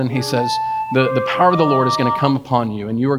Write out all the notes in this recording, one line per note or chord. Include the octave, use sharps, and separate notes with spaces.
D4 G#4
A5
C5 D6
D#5 A#5 D6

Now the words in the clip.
And he says, the, the power of the Lord is going to come upon you, and you are